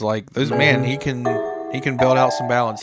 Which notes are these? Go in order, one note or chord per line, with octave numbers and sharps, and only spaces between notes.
G#4 B4 D5 G#5
E4 G4 G#4 E5 F#5 D6
D#4 E5 F#5 A5 A#5
D5 F#5 G5